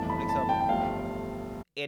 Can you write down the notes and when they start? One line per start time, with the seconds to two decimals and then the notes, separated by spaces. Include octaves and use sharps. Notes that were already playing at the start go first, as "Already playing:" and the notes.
Already playing: G1 F2 E3 A3 A5
0.10 B5
0.29 A5
0.49 G5
0.60 G5
0.69 G1 G2 F3 A3 F5